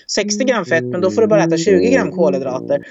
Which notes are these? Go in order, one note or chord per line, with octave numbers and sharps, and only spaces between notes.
G#3
B2
G#2
E3
F#2
F#3
A#1